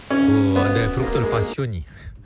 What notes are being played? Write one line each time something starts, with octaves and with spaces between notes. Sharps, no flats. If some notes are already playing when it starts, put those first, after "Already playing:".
C#4
B3
A#3
G#3
A#3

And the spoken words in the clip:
Cu, de fructul pasiunii.